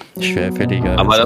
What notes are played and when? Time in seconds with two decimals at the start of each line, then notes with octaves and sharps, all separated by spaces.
0.16 F#3
0.38 B3
0.59 B2
0.80 B1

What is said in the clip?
schwerfälliger aber ist.